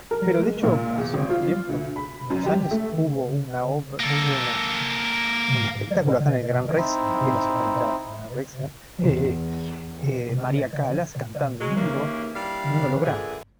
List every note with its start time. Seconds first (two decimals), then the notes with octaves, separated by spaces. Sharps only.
0.11 A#4
0.43 G#3
0.63 A#2
0.98 E2
1.14 G#1
1.30 F4
1.69 D2
1.96 B5
2.30 F#2
2.46 G4
2.71 A3
4.00 A#3 A4
6.77 C4 D#4 E4
9.01 E2
11.60 F#3 G#3
11.76 D#2 C#3 E3 A#3
12.36 G3 A#3 D4 E4 F5
13.05 A#2 D3 E3 G#4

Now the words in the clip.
pero de hecho hace un tiempo, unos años, hubo una obra, hubo una, un espectáculo acá en el Gran Rex, imagino se pone acá en el Gran Rex, ¿eh? Eh, eh, María Calas cantando en vivo un holograma,